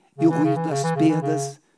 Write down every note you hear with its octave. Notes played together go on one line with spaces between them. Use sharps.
C#3
E3
C#3
E3
C#3
E3
C#3
E3
C#3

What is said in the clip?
e o ruído das perdas